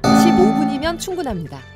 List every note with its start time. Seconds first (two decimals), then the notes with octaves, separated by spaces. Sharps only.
0.04 A1 D5 F#5 A5 D#6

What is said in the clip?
15분이면 충분합니다.